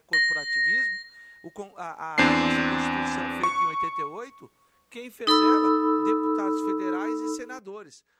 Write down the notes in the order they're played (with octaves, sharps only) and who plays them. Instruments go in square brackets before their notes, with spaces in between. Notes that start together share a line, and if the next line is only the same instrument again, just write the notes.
[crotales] A#6
[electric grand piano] E2 C4 D4 C7
C#6
[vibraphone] D#4 A4 B5 E6